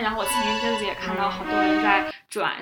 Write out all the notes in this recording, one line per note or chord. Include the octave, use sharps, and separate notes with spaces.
C#5 A5 B5 F#6
F#3
D#4 F#4